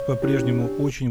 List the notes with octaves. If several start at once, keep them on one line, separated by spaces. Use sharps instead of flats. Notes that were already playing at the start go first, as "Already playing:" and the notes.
Already playing: C#5
C#4 E4 G4
D4 G4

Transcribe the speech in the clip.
по-прежнему очень